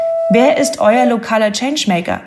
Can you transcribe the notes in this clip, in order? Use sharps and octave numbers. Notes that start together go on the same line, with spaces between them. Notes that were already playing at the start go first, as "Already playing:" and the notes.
Already playing: E5
D#5
D5